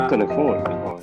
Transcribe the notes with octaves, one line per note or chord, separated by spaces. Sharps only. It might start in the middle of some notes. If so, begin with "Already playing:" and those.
Already playing: F2 F3 G4
F3
F3 D#5
G1 D#5
F3